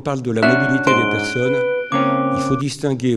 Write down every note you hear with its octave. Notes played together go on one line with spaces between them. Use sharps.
C#4 D4 F#4 E5 F#6
G#2 C5 D7 G7
B4
C#3 A#3 C4 C#4 D6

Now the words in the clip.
parle de la mobilité des personnes, il faut distinguer